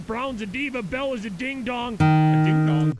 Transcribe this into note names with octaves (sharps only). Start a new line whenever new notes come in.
D#3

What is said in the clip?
Brown's a diva. Bell is a ding dong. A ding dong.